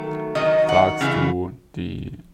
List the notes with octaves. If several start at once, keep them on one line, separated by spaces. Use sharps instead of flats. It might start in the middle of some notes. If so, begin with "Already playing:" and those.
Already playing: D#3 F#3 A3
D#3 F#3 D#5
F#5
C#3 E3